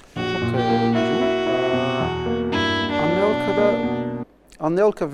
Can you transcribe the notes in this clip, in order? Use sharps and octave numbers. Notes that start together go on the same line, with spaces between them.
A#1 F#4
A#2
G4
A#3
E4 F#4
E4
E4
B2
E2
A#3
G2 E4
A#3
D4
F#3
B2
A#3
B2